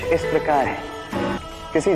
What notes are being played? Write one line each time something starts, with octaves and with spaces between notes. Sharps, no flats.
B4
A4 B6
G2 B2 E3 F3 C#4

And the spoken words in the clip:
इस प्रकार है। किसी